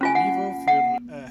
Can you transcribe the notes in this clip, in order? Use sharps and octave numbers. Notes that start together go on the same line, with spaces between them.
C#4 F4 G#5
F#5
F#5